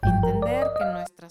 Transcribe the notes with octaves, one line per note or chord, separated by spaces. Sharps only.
G#1 G2 F3 G5
A#4
D5
D#5
D#5
F5